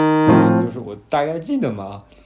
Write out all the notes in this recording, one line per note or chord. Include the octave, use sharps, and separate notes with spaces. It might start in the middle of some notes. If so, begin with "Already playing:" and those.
Already playing: D#3
A2 F3 C4 F4